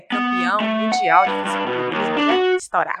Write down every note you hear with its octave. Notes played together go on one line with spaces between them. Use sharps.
B3
A3
F#5
G2
G2
B2
D#2
D4
F#4